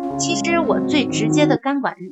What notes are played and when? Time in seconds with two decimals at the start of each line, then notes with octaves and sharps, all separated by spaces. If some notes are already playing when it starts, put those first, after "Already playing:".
Already playing: C#4 F4
0.10 C#3
0.30 G#3
0.49 C4
0.69 F#3
0.89 G#2
1.10 D#3
1.30 F#4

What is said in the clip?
其实我最直接的感官